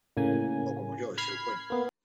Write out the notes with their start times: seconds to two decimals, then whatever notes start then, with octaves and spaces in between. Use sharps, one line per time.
0.17 A2 C#3 A#3 G#5
1.18 B5 F6 G#6 B6 C7
1.70 A#3 B3